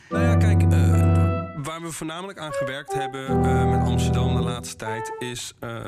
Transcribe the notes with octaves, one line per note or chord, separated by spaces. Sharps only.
F#2 E3 B3 D5
E5
C#5
G4
E2 B2 G3 B3 G4
A4